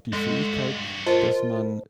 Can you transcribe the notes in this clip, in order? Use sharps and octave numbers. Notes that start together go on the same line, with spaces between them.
G2 G#3 F#4 A4
F4 A#4 C5 D#5 A5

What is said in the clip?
die Fähigkeit, dass man